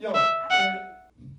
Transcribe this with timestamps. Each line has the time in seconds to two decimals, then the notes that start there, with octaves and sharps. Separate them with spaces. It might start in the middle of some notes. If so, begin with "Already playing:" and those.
0.14 E5
0.51 F#5